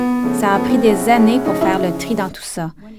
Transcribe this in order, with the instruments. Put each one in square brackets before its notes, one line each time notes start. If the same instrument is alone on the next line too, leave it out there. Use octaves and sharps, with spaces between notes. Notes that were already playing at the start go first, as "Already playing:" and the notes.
Already playing: [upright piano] B3
[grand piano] C#3 F3 A3
[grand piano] C#3 F3 A3 [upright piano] B3
[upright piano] C4
[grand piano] B2 G#3 C#4 E4
B2 G#3 C#4 E4
[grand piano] C#3 F3 G#3 [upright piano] D#4
[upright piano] E4